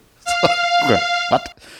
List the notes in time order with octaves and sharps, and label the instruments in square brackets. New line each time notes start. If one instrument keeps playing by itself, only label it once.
[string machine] F5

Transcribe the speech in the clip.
So, Junge, was?